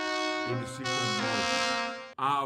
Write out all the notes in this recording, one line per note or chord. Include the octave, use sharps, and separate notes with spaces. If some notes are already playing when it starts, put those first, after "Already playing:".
Already playing: D#4 F#4
C4
C4 F#4
A#3 C4